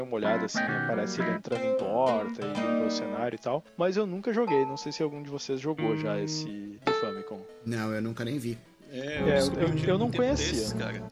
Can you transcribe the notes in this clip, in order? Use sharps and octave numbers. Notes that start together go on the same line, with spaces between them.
F#3 C4 D4 E4 F4
A3 B3 C#4 D#5 E5 G5
B2 D#3 C#4 F#4 G4
F#3 G3 A#3
F3 F#3 A#3 D#4 E4 D#5
C4 C5
E2
A#3 A#4 B4
D3
G3 A#3 D#4
A#4 A5 A#5
D#3
A4
G1 C#2 F#3 G#3 C4 C#4
G#2 C3 D#3
B2
D2 A2
A#1 A#2 F#3 A3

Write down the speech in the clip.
uma olhada assim, aparece ele entrando em porta e indo pelo cenário e tal, mas eu nunca joguei, não sei se algum de vocês jogou já esse do Famicom. Não, eu nunca nem vi. É, É, eu- eu- dia- eu não tempo conhecia. desses, cara.